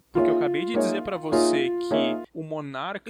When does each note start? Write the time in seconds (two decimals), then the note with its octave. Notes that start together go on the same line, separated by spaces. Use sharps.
0.15 A#3 D#4 F4 G#4 C#5 E5
0.74 A#3 D#4 G#4 C#5 E5
1.32 A#3 D#4 F4 G#4 C#5 E5
1.91 A#3 D#4 G#4 C#5 E5